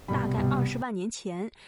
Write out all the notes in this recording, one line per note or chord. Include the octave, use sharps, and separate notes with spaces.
C2 B2 G3 B5
C2 B2 G3